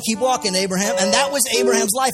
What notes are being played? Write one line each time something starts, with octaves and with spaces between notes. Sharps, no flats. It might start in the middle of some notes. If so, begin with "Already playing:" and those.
D4
F#3 B5
B3 D#4 G4